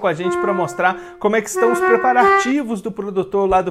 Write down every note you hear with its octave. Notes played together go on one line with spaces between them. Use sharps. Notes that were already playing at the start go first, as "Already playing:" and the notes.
F4
F#4
F4
F#4
G4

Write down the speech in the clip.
com a gente para mostrar como é que estão os preparativos do produtor lá do